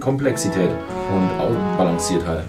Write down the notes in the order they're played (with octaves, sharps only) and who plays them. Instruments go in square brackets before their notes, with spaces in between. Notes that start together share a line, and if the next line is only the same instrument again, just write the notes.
[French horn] E3 [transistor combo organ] A3
[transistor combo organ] C#4
[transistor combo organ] A2 [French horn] F#3
[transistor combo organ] E3
[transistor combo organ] F#3 [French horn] G#3
[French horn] G#3 [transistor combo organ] B3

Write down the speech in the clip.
Komplexität und ausbalanciert halt.